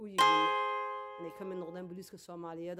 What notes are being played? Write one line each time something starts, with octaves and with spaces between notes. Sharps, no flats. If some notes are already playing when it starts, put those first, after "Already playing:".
G#4 C5